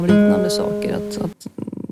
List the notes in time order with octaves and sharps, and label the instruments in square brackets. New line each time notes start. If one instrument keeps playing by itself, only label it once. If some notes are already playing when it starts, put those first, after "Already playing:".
[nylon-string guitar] G#3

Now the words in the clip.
om liknande saker. Att, att